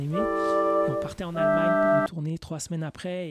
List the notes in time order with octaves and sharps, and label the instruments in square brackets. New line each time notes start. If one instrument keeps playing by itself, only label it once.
[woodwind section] G3 E4 A4 D5
G3 D4 G4 E5